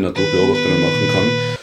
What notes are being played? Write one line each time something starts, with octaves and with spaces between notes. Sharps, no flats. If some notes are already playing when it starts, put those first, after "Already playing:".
D#3 B4
B3
B4
D#3
A#2
A#2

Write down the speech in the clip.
Naturbeobachtungen machen kann.